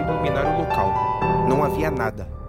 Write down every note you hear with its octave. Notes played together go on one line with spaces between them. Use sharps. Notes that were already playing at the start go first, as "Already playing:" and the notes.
Already playing: E1 E2 B2 G3 F5
B4
D5
G5
A5
B5
E1 E2 B2 G3 A5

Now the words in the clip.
iluminar o local. Não havia nada.